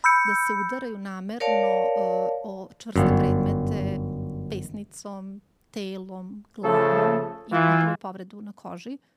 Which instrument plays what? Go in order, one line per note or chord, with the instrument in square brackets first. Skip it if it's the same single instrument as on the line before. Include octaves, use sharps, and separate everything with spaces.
[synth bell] B5 E6 G6 C#7
[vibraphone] A#4 C#5 D5 F5 A5
[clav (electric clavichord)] G1 F#2
[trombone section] C#3 F3 A3 A4
E3 F4